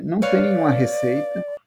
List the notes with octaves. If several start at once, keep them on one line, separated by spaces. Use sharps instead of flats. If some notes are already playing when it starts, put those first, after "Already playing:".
B4 C#5 D5 F5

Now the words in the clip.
não tem uma receita